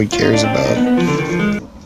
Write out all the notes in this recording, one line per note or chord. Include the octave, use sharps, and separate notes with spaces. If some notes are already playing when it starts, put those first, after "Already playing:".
F4
D#4
D4
C4
D4
D#4
B3
B3
F3
D3
D#3
F3
G#3